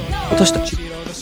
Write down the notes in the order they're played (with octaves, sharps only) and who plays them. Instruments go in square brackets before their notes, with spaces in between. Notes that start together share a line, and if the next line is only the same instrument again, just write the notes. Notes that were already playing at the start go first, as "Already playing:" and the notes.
[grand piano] E4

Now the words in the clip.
私たち？